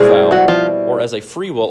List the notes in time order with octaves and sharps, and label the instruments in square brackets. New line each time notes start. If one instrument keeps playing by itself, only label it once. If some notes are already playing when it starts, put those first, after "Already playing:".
Already playing: [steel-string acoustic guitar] B2 G3 C4 E4 [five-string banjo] G#3 G#4
[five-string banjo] F#3 F#4
F3 F4